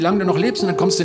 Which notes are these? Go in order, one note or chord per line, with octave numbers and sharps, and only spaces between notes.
F#4 G#4
F4 G4
F#4 G#4
F4 G4
G4 A4